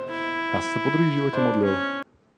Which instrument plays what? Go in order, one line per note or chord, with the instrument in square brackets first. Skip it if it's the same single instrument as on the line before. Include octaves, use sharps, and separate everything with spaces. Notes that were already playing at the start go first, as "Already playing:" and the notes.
Already playing: [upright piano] C5
[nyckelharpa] E4
[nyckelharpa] D4 [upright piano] C5
[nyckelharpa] C#4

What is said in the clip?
Já jsem se po druhý životě modlil.